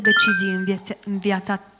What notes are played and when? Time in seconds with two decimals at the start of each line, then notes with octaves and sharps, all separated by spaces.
0.05 A6
0.11 G7
0.17 F6
0.22 D#7
0.28 G6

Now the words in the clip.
decizii în viața, în viața